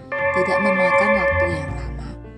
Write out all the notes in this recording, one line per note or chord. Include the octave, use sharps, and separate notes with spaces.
C#5 A5 C6 D6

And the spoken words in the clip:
Tidak memakan waktu yang lama.